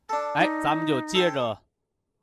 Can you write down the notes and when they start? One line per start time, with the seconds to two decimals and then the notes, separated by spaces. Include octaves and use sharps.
0.09 D4 A4 A5
0.39 D#4
1.15 A4 C5 G5